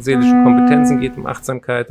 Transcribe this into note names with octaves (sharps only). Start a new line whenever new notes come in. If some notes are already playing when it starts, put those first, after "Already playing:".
B3